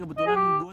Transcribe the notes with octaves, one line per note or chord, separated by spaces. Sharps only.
D#5
G#4
G4